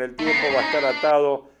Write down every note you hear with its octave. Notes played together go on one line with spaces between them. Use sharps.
A3
A#3
B3
C4
C#4
D#4
D4